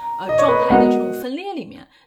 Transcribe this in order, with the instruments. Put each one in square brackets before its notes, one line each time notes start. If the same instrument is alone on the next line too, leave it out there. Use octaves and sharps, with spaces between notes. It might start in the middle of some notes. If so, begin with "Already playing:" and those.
Already playing: [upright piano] A#5
D#5
C#5
B4 D#5
[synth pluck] G#3 B3 F#4 A#4 [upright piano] D#5 F#5